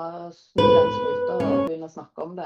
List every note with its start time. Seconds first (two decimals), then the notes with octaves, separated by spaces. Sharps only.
0.58 B4
1.40 C#4